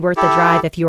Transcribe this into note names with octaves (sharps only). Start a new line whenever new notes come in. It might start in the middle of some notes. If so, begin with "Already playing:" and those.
E4 G4 A4